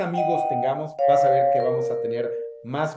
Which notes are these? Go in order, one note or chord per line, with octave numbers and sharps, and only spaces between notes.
D#5 F#5 G5
C#5 F5
A#4 D5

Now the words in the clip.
amigos tengamos, vas a ver que vamos a tener más